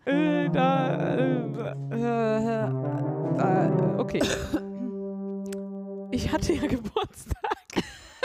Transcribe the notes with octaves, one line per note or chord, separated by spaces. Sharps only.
F3
D#3
D3
C#3
C3
D3
D#3
E3
F#3
G3
F#3
F#3
G3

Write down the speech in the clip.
Äh, da, äh, äh, da, äh, okay. Ich hatte ja Geburtstag